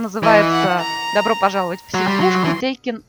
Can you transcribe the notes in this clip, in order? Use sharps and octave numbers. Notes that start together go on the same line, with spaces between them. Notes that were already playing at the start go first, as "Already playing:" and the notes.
E3 D#5
F#5
A#5
F#3 C6
G3
F#3
E3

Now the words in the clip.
называется «Добро пожаловать в психушку. Taking